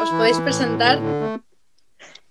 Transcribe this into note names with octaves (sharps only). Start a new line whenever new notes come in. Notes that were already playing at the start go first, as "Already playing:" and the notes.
Already playing: E4
E3
E3
A2
A2
D3
D3
A3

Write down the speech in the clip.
¿Os podéis presentar?